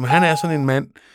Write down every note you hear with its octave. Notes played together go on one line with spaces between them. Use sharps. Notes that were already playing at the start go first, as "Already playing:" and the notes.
G#5